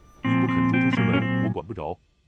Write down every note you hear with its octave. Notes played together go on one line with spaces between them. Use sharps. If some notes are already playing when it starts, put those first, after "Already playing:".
A#2 F3 C4
C4
C4
C4
A#2 F#3 A#3
C#4
C4